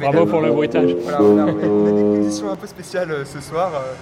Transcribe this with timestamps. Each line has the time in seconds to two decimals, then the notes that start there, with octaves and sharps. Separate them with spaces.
0.12 G#2
0.43 A#2
0.73 F2
1.19 G#2
1.64 G#2